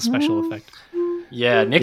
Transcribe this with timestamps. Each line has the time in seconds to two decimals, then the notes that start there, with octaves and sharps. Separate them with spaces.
0.03 A#3
0.11 C4
0.18 D4
0.27 E4
0.94 F4
1.51 G4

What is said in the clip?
special effect. Yeah, Nick